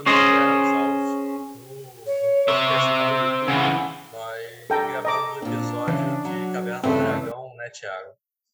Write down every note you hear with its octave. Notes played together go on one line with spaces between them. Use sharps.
C#4 G#4 C5 D#5
C#5
C4 E5 C#6
E6
C#3 E3 F#5
G3 D4 A4 G5 A#5
A4 D#5 A#5 D6
A#2 C4 D4
C#3 E3
F#3
G2 C#3 E3 A3 C4